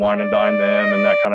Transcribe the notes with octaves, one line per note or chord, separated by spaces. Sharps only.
D5
D#5
D5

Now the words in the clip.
wine and dine them and that kind